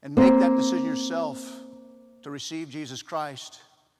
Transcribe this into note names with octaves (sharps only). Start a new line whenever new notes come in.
A#3 C4